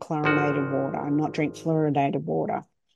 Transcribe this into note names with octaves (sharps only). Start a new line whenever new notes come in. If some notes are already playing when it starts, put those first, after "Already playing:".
G#1 F3 F#4